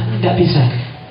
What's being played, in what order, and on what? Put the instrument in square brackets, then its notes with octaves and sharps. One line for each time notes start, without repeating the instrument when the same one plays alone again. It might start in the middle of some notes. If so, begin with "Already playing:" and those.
Already playing: [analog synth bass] A#2
B2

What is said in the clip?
tidak bisa.